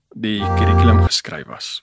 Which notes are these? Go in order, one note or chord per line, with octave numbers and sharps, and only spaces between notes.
F2 A#3 G4